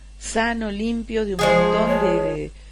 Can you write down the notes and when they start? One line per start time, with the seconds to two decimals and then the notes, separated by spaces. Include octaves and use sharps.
1.39 F3 G#3 G#4
1.87 C#5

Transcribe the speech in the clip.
sano, limpio, de un montón de,